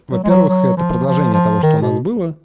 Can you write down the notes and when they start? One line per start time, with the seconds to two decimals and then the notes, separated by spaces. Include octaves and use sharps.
0.11 F#3
0.24 G#3
0.29 F#3
0.49 F#3
0.77 F3
1.06 F3
1.33 F3
1.63 D#3
1.82 B2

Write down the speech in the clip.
Во-первых, это продолжение того, что у нас было.